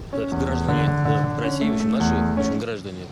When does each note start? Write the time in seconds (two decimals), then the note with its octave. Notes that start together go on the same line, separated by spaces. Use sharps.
0.13 C#4
0.32 E2
0.49 E2
0.68 D3
0.88 D3
1.05 D3
1.24 D3
1.44 C#4
1.61 A3
1.80 A3
2.00 E2
2.18 A3
2.37 C#4